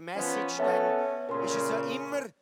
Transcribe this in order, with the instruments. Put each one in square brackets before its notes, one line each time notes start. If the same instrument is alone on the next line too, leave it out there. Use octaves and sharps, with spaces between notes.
[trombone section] F3 B3 C#4
[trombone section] B3 C#4 A4 [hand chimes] C#5 E5
[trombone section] A#2 C#3 C#4 [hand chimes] A#4 C6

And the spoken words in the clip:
Message, dann ist es ja immer,